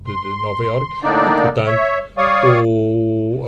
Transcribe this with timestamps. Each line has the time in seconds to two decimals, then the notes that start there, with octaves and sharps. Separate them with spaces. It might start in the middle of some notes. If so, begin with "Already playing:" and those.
0.06 C6
1.03 A2 D3 A#3 D4 D#4 D5
1.67 C#5 E5
2.18 G3 C#5 D5 F5 C#6 D#6